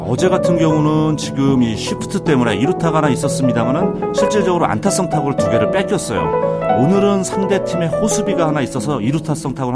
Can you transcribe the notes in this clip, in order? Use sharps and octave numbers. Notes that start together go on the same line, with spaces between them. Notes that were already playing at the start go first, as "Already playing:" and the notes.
Already playing: E1
D2 D5
C#5
D5
E1 C#5
C#5
D2 B4
D2
D2
E2
B2
B4
E2
E3 A4
G#4
A1
F#4
A1
G#4
E1 A4
C#5
E1
D5
D2
E5
B1 G#4
G#4
B1
C#5
B4
A2
B4
G#1
G#1 E5
G#1 F#5
E2 D5
E5
D5
F#3
F#3
A1 B4
A4
B4
A1 C#5
E5
G#2 F#5
B2 E5
B2
A4
B2 B4
C#5
D5
A1 E5
D5
A1
G#4
A1 D4
C#4
E3
G#2
G#1
E3